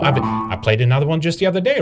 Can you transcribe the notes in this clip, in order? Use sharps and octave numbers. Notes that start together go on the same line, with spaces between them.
E3
F2
G2
A#2
A2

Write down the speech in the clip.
I've I played another one just the other day.